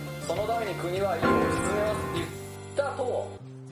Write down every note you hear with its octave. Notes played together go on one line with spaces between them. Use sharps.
F#1 D#2 E3 C4 C6 F6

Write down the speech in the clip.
そのために国は医療を推し進めますって言ったと、